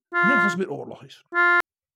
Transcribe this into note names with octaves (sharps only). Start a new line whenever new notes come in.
F4
F4